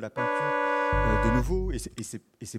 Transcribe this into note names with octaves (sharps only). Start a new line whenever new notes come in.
D4 B4 C#5
G1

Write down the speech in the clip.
la peinture de nouveau. Et c'est